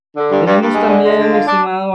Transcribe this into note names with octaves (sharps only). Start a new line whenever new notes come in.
D3
G2
G2
G2
G#3
D3
G#3
D3
F4
D4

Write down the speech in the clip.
Tenemos también, mi estimado